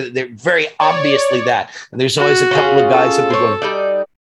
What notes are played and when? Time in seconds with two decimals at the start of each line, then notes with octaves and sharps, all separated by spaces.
0.79 C#5 D5
2.18 F#4
2.51 C#4 F4 G#4
2.91 A4
3.30 C4 C#5
3.62 G3 D#4 D5